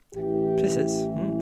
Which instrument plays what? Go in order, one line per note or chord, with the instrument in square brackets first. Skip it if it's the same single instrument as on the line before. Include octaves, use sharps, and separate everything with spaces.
[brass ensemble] A1 A2 E3 G4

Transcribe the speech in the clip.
Precis, Mm.